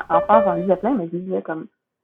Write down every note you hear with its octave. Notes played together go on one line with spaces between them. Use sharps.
D5
D5